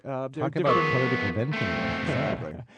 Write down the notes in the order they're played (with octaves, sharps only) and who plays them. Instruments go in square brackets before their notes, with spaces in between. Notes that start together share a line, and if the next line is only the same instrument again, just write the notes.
[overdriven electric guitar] F3 B3 [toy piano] G#4 A#4 C#6
[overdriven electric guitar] A3 C4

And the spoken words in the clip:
Uh, Talk about political venting then. Exactly.